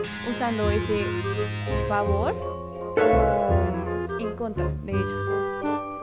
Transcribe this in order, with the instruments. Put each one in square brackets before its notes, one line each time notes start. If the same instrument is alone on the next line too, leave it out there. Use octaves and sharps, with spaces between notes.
[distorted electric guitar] G#2 G#3
[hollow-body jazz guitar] A4 B4 C#5 E5 F5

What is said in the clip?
usando ese favor como en contra de ellos.